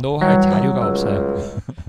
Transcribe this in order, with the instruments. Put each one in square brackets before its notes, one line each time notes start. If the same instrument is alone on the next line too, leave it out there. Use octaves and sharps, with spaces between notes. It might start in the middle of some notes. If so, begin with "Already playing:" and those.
[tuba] E3 [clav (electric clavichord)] F#3 [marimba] G3
[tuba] C#2 [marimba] E6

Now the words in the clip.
no할 자료가 없어요.